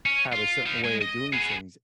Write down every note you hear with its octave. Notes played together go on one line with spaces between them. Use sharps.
C#4
F4
D#4 F5
G#3 G#5
D#5
B3 G#4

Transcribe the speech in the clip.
have a certain way of doing things.